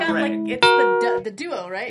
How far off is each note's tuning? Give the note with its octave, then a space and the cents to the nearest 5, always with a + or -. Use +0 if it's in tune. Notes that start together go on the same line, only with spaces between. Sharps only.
G#3 +40 E4 -20
F#4 -5 A#4 +25